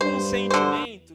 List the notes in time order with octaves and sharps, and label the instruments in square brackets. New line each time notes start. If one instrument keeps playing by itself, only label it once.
[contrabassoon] G2 [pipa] C5
[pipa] D3 C5